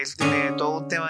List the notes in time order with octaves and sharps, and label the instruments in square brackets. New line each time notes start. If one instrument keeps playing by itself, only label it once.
[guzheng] D3 C#4 G#4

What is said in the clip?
él tiene todo un tema